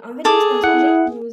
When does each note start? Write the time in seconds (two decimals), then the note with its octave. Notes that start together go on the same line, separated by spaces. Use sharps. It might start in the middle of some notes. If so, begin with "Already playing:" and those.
0.25 G#4 A4 D6
0.64 E4 F#5